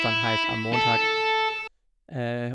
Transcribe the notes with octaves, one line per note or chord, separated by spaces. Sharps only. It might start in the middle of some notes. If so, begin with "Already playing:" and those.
Already playing: E4
A4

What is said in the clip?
dann heißt, am Montag äh,